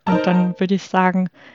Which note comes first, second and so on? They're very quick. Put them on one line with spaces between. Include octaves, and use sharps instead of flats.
A5 A#4 D#4 C5